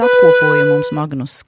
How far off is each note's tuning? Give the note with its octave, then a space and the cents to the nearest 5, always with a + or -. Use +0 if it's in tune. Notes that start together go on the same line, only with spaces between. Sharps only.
B4 +0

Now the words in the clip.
apkopojumu mums, Magnus.